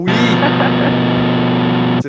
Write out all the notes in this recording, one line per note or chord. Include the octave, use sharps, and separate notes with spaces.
B2 F3